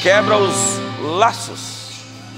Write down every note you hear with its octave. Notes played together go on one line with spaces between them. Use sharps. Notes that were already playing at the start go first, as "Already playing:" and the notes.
A#2 G3 C4 D5